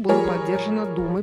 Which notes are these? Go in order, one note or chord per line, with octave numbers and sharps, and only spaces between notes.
F3 G3 G#4 A#4 C#5